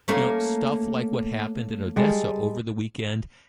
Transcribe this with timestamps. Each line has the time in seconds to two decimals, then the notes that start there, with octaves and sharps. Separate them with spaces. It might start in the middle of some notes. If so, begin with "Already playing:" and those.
0.08 A3 A#3 C#4
1.96 G3 G#3 A4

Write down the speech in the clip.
you know, stuff like what happened in Odessa over the weekend